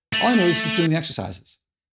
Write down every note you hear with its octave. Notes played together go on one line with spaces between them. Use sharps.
A3